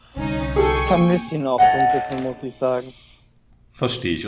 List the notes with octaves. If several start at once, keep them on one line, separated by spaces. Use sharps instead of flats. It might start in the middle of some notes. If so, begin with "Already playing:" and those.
C2 D3 C#4 D#4
G#4 A4 G5 G#5 C#6
A#3
A4 C#5 D#5 F#5